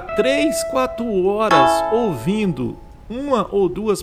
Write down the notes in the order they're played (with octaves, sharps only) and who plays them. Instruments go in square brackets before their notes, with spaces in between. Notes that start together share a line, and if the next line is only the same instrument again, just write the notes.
[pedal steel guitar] E5
[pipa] C#4 E4 A4